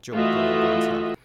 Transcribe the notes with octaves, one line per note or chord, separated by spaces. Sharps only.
E3 A3 F4 F#4 D#5 E5